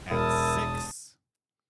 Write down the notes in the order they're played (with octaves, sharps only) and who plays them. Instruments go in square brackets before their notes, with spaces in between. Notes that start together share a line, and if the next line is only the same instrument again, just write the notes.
[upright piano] E1 [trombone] E4 [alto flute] A#4 [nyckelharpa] A5 D#6